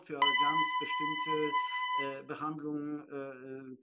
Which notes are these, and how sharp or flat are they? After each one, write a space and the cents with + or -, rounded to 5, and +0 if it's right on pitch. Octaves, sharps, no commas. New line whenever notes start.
B5 +25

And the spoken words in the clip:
für ganz bestimmte Behandlungen